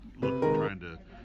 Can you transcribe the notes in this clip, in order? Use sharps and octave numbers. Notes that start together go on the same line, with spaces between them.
C3 B4
D#3 G#3 A#4